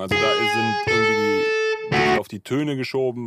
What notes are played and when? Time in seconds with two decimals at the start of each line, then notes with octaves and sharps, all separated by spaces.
0.12 G#4
0.88 A4
1.92 A3 F#4